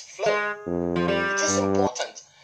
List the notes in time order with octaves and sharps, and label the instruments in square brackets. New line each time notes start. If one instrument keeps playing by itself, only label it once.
[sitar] G#3
[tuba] F2
[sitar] F3
G3
[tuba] G2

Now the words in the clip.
flow. It is important